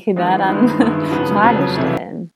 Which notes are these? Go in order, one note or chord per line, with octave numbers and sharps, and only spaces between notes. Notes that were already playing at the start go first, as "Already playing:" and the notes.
E3 G#3 C4 D#4 F#4
G2 D#3 G#3 B3 E4
G2 D#3 G#3 B3 E4
F2 C#3 F#3 B3
F2 C#3 F#3 B3
C3 E3 A3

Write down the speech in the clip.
Kinder dann Fragen stellen.